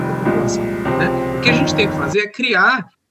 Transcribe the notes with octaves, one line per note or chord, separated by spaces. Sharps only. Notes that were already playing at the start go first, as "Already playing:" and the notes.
Already playing: F1 F2 D#3 G3
C2 A#2 F3 G#3
C#2 C3 F3 C4
G1 F2 D#3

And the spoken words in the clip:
para a população. Né? O que a gente tem que fazer é criar